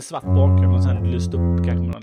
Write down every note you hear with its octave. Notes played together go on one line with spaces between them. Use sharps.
F#2
F2
F2